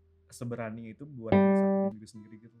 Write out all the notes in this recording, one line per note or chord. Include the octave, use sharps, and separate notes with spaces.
G3